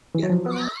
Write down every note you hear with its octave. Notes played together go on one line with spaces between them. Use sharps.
E3
F#3
F3
B3